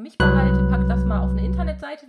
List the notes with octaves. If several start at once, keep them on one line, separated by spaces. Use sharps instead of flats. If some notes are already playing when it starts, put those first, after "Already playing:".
C2 F#3 B4 F#6